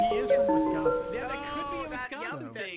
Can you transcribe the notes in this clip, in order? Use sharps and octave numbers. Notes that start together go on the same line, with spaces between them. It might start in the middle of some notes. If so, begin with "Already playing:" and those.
Already playing: F5
G#4
C#5
D#4
F#4
B4